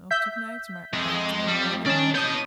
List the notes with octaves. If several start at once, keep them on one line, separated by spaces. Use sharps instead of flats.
E5 G6 B6
F2 G#3
G3
D#3 C#4 D5 A5
B3 C#5 D#5 A5 G6